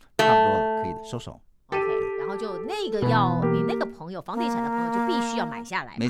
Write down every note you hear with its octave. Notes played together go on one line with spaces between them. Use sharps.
A3
G4 A4 D#7
B2 E3 B3
A#3 G4
A#3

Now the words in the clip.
差不多了，可以的，收手。OK，然后就那个要你那个朋友，房地产的朋友就必须要买下来，没。